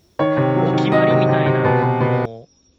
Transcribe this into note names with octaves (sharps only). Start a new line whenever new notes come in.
D#3 C#5
C3
F#3
D#3
F#3 D#5
C3
C3
C3
B2
B2
B2